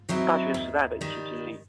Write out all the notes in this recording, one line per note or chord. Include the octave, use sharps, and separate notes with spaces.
D#3 F#3 C4 E4
D#2
D#3 G3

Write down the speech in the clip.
大学时代的一些经历。